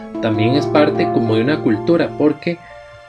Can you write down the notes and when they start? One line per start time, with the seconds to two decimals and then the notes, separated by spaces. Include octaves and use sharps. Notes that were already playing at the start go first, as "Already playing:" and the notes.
Already playing: A3
0.15 E4
0.34 A#2 F4
0.55 G4
0.75 A3 G4
0.88 G4
0.95 F4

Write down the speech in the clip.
también es parte como de una cultura, porque